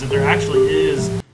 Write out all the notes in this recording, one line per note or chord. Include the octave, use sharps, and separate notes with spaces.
G#2 E3 G#3 G#4
G4
A2 F3 G#3